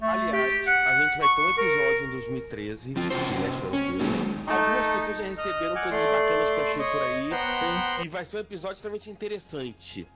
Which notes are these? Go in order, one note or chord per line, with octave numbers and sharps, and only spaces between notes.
A3
G4
F#5
C#6
A#4
F3 C4 F4
C3 F#4 C5
C#4
A#2 D#3 F#3 G#3
A3 D#4
D#5 F6
F#5 G#5 D6 F6
A3 D5 C6
C#5 D#5 C#6
B3 C5 F#5 G5 A#5